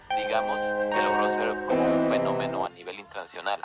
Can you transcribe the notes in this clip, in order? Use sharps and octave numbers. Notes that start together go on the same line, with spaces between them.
G#2 C5 G5
F#4 C#5 A#5
E3 B3 C4 D#5
C3